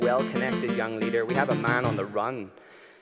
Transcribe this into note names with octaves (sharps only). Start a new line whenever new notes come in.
F3 A3
F3 A3
G3 A#3
A#3
F3 A3
G3 A#3
G3 A#3
F3
D#3 G3
D3 F3
C3 D#3
A#2 D3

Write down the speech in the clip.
well connected young leader. We have a man on the run